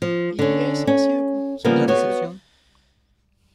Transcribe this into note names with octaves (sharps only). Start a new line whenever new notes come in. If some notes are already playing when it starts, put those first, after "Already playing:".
F3
D3 C#4
C#4
C#3 F3 G3 A#3 B3
B3 F#4 C#5